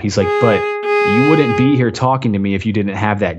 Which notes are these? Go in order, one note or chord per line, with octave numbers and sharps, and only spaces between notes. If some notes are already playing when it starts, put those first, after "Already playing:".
G#4
G#4